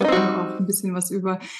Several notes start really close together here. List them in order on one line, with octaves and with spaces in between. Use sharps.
B3 D#4 C4 F#4 G3